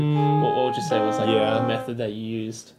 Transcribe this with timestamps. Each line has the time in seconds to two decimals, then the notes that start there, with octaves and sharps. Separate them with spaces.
0.16 G#4 G#5
0.91 C4 D#4
1.27 F2 A2 D#3 C4 C#4